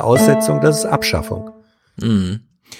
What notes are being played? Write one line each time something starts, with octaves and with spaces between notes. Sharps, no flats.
A3 E5